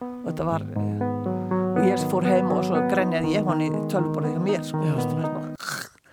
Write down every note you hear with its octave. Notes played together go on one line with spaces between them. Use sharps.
B3
D#3
G#2
G#2
B3
F#3
F#3
B3
D#3
B3
F#3
B3
D#4
D#3
D#3
G#3
D#3
B3
D#4
D#3
B3
D#4